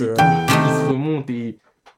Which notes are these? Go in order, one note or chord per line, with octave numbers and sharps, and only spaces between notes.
E2 G5
C3 D#3 A3 D#4